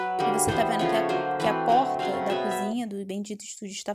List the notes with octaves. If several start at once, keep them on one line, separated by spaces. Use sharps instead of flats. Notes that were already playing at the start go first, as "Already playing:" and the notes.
Already playing: F#3 B4
D3 G3 A#3
E3 G3 B3 C5
C#3 F3 A3 C#5
D3 F#3 A#3 C5
E3 A3 C4 B4
D3 F#3 A3 C4
C#3 F#3 A3 C4 F5
B2 G#3 B3 E5
E5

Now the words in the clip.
e você tá vendo que a, que a porta da cozinha do bendito estúdio está